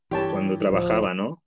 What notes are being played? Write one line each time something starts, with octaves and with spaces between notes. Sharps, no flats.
G2 E3 G4 C#5 A5
D1 F3